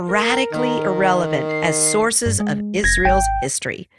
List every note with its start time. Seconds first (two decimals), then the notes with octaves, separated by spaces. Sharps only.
0.08 A#4
0.53 D#3
1.49 C7
2.26 G2
2.40 G#3
2.84 F1 G#6 A#6
3.05 G#1 G5